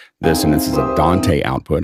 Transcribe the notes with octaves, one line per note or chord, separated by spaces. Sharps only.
C4 D#4 E4 G#4 F5 G5
F4 G4 C5 E5 D#6
D#3 C4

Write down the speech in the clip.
this, and this is a Dante output.